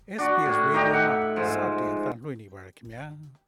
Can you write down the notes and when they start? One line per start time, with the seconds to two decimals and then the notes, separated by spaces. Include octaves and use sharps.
0.18 D4 F#4
0.46 A2
0.74 D#4 G4 D#5
0.93 E5 F#5
1.36 G#2 F3